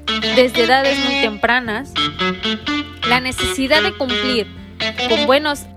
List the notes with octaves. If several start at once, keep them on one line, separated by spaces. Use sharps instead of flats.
A3
A3
B3
E4
B3
C#4
D3
F#3
A3
D4
E3
F#3
G#3
G#3
A3
B3
E4
D4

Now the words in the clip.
desde edades muy tempranas, la necesidad de cumplir con buenos